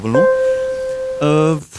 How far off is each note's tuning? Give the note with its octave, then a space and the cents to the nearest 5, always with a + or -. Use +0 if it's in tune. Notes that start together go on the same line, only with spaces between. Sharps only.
C5 -5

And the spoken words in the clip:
vlnu. Uh,